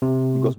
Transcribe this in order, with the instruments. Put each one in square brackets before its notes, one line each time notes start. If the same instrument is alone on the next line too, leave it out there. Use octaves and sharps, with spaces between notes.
[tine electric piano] C3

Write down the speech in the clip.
because